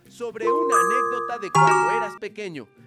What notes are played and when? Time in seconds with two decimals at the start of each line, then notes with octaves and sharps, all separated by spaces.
0.43 F4 A#4 C6
0.72 D6 D#6 G#6
1.55 D#3 G4 G#5 A#5 C#6 F6
1.67 F#4 D6